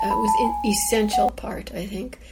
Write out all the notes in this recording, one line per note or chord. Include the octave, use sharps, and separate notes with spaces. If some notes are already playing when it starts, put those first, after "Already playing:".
Already playing: A5
B5
A5
G#5
F#5